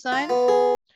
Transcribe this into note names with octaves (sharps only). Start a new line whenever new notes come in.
F4
B3
G#4